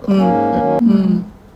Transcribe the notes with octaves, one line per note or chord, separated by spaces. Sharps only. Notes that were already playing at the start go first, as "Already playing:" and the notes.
G#2 A#3 C#4
D#3 F#3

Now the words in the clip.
嗯嗯嗯，